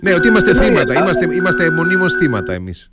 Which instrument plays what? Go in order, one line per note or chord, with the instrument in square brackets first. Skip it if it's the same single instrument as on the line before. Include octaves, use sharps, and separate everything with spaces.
[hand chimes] B3 F#4 G6
F#6
G6
B3 F#4 G6
F#6
E6
F#6
B3 F#4 F#6
G6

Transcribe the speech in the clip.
Ναι, ότι είμαστε ναι, θύματα, είμαστε, είμαστε μονίμως θύματα εμείς.